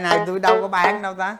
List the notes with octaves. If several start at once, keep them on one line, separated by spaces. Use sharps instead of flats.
G#3
A3
G#3